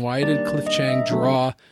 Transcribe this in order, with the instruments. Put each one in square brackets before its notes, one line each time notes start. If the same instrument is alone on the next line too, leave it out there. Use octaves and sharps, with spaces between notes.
[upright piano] D#3 G3 A#3 D4 [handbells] D5
[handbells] D#5
E5
[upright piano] D3 F#3 A3 C4 [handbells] E5